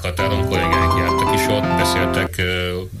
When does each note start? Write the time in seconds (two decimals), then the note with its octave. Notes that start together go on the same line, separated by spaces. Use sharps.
0.18 C3 B5
0.37 G3
0.55 E3
0.63 D6
0.72 C3 C6
0.82 D6
0.90 C3 C6
1.09 G3 C6
1.18 B5
1.27 C3 A5
1.45 C3
1.63 F3
1.70 A5
1.81 F3 B5
1.99 C3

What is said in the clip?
határon, kollégánk jártak is ott, beszéltek